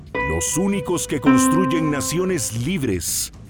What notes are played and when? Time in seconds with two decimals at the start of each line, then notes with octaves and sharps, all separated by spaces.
0.15 B4
1.26 C4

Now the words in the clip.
los únicos que construyen naciones libres,